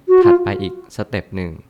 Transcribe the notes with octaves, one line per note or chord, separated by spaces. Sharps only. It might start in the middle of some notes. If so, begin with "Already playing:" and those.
F#4
F4